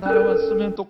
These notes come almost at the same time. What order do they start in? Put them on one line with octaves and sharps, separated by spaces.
C#4 A#4 A4